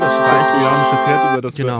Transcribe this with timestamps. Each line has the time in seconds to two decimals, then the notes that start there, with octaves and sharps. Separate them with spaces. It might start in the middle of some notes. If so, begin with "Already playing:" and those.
Already playing: A3 C4 G4
0.24 A#5
0.31 C6
0.38 A#5
0.64 C6
1.04 C4 G4 D6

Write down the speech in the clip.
Das Ich ist weiß das trojanische Pferd, über das wir Genau.